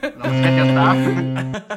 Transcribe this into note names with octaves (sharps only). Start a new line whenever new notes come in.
C3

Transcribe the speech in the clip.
Não, você quer tentar?